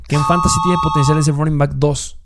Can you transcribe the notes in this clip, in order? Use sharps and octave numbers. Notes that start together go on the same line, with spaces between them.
A5 C#6 D#6